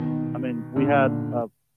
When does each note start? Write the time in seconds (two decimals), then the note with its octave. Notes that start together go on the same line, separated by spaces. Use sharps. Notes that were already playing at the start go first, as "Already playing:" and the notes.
Already playing: B2 D#3
0.76 A#2 D3